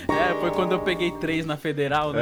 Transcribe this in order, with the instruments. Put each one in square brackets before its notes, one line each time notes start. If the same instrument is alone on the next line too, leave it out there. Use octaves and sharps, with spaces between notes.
[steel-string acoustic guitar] D#3 G4 [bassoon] G#3 [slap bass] D4 [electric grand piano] A#5 C#6 A#6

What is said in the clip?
É, foi quando eu peguei três na federal, né?